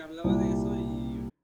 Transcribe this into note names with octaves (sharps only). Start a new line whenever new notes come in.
C2 A#2 G3